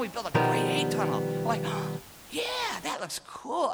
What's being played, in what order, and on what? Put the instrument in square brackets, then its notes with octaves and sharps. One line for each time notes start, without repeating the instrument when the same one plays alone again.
[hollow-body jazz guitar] B2 D#3 F3 G3 B3 A#4